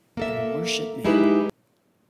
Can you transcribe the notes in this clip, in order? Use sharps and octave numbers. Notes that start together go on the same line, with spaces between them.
A#3 A4 E5
G#3 D#4 E4 G4 G#4 B4